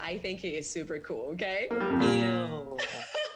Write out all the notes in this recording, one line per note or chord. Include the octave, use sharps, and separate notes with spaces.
A#3
G3
F2
A#2